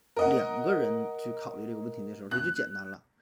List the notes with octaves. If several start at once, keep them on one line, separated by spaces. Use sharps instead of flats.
A#4 D#5 F#5
F#6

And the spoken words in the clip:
两个人去考虑这个问题的时候，它就简单了，